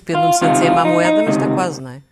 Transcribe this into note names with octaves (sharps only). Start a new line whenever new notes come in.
F4
C#2 C3 D#3 F4
F4
D#4
D#4
C#2 C3 D#3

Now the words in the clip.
que Pedro Nuno Santos é má moeda, mas está quase, não é?